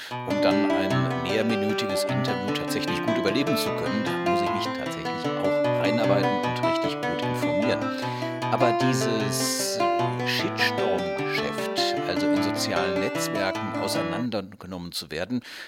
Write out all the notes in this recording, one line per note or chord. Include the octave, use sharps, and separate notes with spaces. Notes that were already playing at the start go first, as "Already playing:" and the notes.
B2
D4
G3
E4
C3
B3
G3
G4
G3
D4
C3
B3
D3
C4
F3
E4
D3
A3
B2
C4
F3
F4
A2
C4
E3
B3
D3
D4
B2
D4
C3
B3
B2
E4
D3
B3
B2
D4
A2
C4
B2
E4
B2
F4
C3
A3
C3
C4
G3
F4
B2
B3
A2
B3
G3
G4
D3
A3
G3
F4
D3
D4
A2
C4
G3
D4
E3
E4
A2
D4
E3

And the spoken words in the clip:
um dann ein mehrminütiges Interview tatsächlich gut überleben zu können. Da muss ich mich tatsächlich auch reinarbeiten und richtig gut informieren. Aber dieses Shitstorm-Geschäft, also in sozialen Netzwerken auseinandergenommen zu werden,